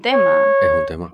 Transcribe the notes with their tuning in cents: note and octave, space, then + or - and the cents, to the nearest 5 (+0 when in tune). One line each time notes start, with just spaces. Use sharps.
C#5 -15